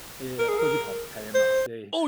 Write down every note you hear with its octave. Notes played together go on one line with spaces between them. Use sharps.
A#4
G#4
A#4
C5